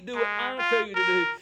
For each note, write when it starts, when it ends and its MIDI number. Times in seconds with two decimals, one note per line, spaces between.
0.15 0.50 56
0.58 0.81 65
0.95 1.34 70